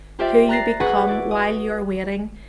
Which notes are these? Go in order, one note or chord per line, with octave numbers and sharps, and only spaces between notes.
F4 G4 C5 D5 E5 G5
A#5 F#6 A6 A#6 C7
F#4 G#4 B4 F#5
E4 D5
D#6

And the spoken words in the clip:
Who you become while you're waiting